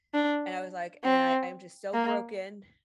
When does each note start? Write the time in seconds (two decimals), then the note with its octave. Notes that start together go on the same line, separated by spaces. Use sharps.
0.14 D4
1.04 C4
1.94 A#3